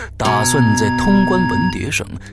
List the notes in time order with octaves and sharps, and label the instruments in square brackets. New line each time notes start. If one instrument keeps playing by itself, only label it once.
[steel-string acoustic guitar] B2 [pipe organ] A#5 G#6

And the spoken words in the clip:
打算在通关文牒上